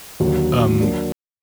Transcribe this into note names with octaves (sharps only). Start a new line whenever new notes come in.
D#2 D3 F#3
F#3 A#3 D4